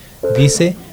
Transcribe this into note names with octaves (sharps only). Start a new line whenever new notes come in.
A4 C5